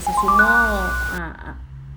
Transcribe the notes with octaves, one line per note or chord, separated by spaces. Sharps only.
G#5
C6
D6
F#6